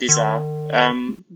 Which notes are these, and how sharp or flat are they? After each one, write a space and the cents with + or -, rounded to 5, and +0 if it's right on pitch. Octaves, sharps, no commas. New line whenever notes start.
D#3 -45